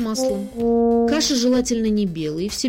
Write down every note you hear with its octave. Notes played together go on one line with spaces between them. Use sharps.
C4
A#3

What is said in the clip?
маслом. Каши желательно не белые, все